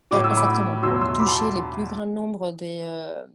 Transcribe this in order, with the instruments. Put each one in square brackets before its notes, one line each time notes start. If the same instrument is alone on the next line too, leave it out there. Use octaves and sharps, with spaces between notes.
[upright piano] A2 F#3 D6
E6
B5 D6
E2 B2 F#3 C6 E6
C6 E6
B5 D6
A5 C6